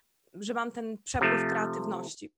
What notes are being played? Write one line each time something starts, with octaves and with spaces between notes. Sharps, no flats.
C3 F3 A3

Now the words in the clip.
że mam ten przepływ kreatywności.